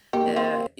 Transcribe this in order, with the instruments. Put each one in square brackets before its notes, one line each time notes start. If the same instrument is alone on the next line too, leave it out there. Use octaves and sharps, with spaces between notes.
[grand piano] A#3 [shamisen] D#4 G4
[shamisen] C4 F4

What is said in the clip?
mm.